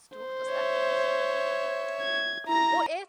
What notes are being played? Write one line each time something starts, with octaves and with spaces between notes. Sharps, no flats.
C5
C#5 E5
G#6
E4 A#5 A#6